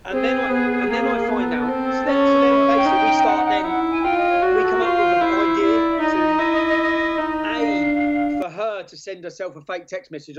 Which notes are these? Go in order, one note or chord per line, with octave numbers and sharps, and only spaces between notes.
C4 G#4
B3
A#3
B3 G#4
A4
A#4
A4
C4
C#4
B4
E5
F5
G5
D#4
F#5
F#5
E4 F#5
G#5
F4 G5
D#5
C#5
F#4 D5
G#4
A4
A#4
F4 C5
E4
E4 D5
E5
D#4 D#5
E4
D#4
D4 F5